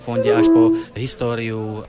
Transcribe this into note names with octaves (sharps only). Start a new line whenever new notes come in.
C5
G#4
E4